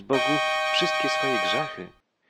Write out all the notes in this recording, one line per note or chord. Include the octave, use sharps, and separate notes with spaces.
D#5 G5 C#6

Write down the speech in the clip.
Bogu wszystkie swoje grzechy